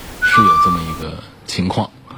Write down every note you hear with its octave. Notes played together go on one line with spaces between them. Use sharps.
F#6
D6
D6